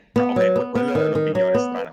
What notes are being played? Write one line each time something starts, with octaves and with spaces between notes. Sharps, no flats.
B3
F#3
B3
B3
D#3
D#3
F#3
B3